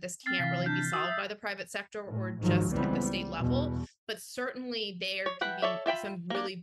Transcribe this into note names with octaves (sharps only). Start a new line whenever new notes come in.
C4 F6 A6 C7
C3 E3 F5 B6
D4 G6
F#4 D#6 E6
E5
A2
G#2 D#3 F3 F#3
C#2 E3 G3 B3 C4
G3
E2 B2
C#5
E3 F#5 G5 B5
A4 C#5 D5 E5
F4 E5 G5 B5
A#3 D4